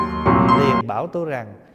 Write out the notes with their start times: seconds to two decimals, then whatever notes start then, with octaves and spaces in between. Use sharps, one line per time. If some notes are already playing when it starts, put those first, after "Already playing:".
Already playing: D#2 D#3 F#3 C6
0.26 C2 A#2 F#3 C#6
0.49 C6